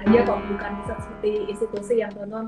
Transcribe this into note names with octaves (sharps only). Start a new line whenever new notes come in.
C#2 G3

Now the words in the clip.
aja kok bukan riset seperti institusi yang teman-teman